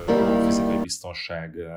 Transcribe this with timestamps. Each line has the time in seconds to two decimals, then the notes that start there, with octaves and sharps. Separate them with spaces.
0.08 D#3 G3 A#3 E4